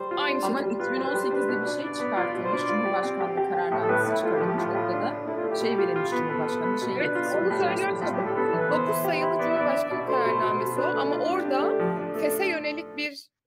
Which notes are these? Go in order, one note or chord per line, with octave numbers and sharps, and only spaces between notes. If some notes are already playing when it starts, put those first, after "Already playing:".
Already playing: G3 C5
F4
D4
G3
G3
F4 B4
G3 C5
B4
G3
C5
D4 B4
B2
D4
D4 D5
B3
F4
B2
C5
D4 D5
F4
G4
C4
G4
G4
G4
A2
A4
A2 B4
A2 E4
A3 F4
G4
F3
G4
A2 F4
A2
D4
D4
A3 E4
F4
A3
G4
B2
F4
F4
B3
B3 A4
B3
B3
B2
D4 B4
F4
G3
A2
A2 G4
G3
A2 F4
G4
G3
A4
B3 A4
E3
B4
B3 C5
E4
G4
E4
B3 D5
E5
B3 D5
D4 E5
D5
B2
A3 C5
B2
B2
B2
D4 B4
A3
D4 F4
F4
D4
G4
D4
A3
F3
D4
A3 A4
D4